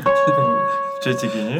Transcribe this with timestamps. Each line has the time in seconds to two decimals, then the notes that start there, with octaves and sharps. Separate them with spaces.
0.06 C#5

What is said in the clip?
В чатике, не?